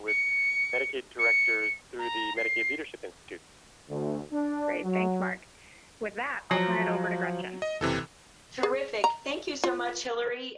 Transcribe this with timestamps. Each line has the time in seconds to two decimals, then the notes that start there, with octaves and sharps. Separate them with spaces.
0.08 C#7
1.19 C#7
1.99 A#5
2.37 C7
3.88 D2
4.31 D4
4.82 F#3
6.51 F3 F#3
7.62 D#5
7.81 F#1 C3 E3 A4
8.63 G#4
9.04 A#5
9.64 F4